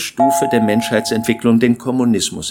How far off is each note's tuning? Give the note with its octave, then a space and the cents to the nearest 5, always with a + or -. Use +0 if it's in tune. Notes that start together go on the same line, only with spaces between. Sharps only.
F5 -35 G#5 +40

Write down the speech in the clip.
Stufe der Menschheitsentwicklung den Kommunismus